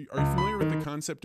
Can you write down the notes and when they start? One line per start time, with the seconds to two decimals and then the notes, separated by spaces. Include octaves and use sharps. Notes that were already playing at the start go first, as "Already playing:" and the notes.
0.17 C#2
0.38 B5
0.61 D#3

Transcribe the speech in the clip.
are you familiar with the concept